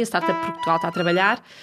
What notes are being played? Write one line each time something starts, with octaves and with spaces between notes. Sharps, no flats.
E4
B5
F6